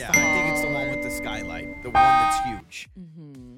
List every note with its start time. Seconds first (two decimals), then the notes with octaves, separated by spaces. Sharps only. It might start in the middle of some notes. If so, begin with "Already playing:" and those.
0.14 B3 D4 C7
1.95 D#4 G5